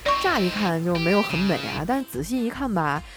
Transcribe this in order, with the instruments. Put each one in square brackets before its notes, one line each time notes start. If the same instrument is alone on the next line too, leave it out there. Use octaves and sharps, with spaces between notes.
[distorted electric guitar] C4 D#4 [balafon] D5 C#6
[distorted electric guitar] G4
C#3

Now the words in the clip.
乍一看就没有很美啊，但是仔细一看吧，